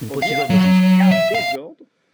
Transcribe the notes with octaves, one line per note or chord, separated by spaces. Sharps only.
F5
F#3
E5
F5